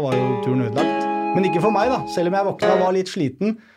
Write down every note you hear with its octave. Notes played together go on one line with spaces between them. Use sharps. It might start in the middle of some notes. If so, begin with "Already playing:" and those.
G3 G#4
G#3 C#4 E4 G#5
G#3 F4 G4 C5